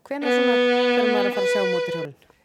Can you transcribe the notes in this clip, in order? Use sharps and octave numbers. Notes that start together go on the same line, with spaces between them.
B3
B4